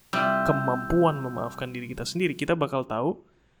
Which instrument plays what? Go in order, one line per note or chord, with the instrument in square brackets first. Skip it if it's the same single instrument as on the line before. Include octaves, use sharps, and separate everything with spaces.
[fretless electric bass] C2 [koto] G3 [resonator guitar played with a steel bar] F4 E5 [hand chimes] E6 G6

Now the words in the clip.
kemampuan memaafkan diri kita sendiri, kita bakal tahu